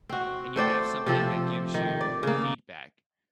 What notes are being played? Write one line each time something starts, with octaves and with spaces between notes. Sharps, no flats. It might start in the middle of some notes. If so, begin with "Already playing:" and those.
C4 F#4
A3 C5 D5 G5
C3 F3 C4 A4
D#3
D5
C#3 A#3